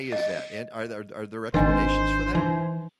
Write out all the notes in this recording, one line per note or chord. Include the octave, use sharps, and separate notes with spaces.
D#5
G#1 D#3 D4 B4 C5 D#5 G#5
E3 D#4